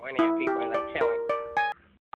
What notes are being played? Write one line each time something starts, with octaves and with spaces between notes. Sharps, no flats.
E4
G4
D5
A#4
D5
G#5